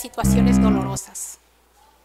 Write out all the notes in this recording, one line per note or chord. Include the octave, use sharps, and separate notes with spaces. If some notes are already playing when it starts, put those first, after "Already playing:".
C2